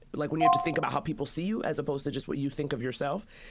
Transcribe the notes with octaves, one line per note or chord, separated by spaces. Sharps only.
F5 F#5 C6